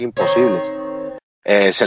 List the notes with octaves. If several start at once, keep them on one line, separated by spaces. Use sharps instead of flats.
D#3 C4 C5 C#5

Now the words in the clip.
imposibles. Se